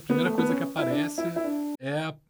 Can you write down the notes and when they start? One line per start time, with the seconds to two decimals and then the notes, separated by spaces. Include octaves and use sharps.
0.10 B3
0.25 A3
0.38 B3
0.49 C#4
0.79 E4
0.90 D4
1.18 E4
1.36 E4
1.44 D4